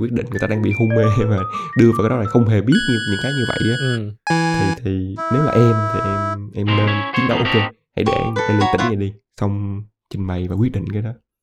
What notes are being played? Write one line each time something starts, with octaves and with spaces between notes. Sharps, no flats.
A6
F4
D7
D5
D6
B4
D#6
D6
A#6
D6
E6
F#6 G#6
E3 G#5
E4
B1 C3 G#3 A#4 C5
C#4 E4 C#5
F#4 C5 C#5
E2 B2 D#3 A#3 B3 D#4
C4 D#4 F#4 G4 A4 A#4
G4 C#6
A4 B4
F#4 C#5 A#5 B5
E4 F4 C#5 F#5